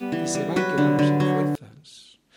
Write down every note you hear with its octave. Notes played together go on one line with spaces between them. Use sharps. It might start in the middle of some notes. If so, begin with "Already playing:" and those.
Already playing: G3 B3
E3
G3
F#3 B4
D3
D3
F#3